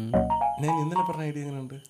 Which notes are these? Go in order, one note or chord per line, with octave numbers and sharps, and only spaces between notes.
C#2 B2 F#3 A#3 C#4 D#5 F#5
A#5
F5 G#5
G#5 B5
A#5 C#6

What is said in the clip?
ഞാൻ ഇന്നലെ പറഞ്ഞ ഐഡിയ എങ്ങനെയുണ്ട്?